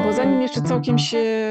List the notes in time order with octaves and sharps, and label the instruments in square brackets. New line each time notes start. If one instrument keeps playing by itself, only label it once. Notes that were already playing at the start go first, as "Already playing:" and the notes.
Already playing: [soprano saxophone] D4
[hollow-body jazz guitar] A3
G3
D3
E3
D3
D3
[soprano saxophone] D4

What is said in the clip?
Bo zanim jeszcze całkiem się